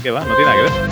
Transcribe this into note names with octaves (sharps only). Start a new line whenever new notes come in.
C5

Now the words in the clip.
Que va, no tiene nada que ver.